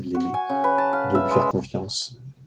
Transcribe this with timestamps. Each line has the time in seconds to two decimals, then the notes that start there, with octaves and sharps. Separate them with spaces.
0.15 F#4
0.34 G#5
0.49 C#3
0.64 B4
0.78 A5
0.93 F5
1.15 E5
1.31 G#3